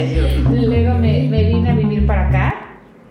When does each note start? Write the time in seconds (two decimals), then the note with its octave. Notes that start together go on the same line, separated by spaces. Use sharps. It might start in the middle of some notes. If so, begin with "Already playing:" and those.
Already playing: C3 A#3
0.15 C2
0.45 C3 C#4
0.58 C4
0.67 B3
0.76 F2 A#3
1.07 D3
1.37 F2 F3
1.53 F3
1.68 D3 F#3
1.83 G#3
1.99 C#2
2.29 C3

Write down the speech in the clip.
Luego me, me vine a vivir para acá